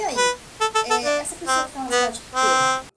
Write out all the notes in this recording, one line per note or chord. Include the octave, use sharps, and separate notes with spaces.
B4
A4
A4
A4
D4
C4
B3
C4